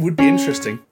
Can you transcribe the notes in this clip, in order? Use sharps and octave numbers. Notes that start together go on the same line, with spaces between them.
C#4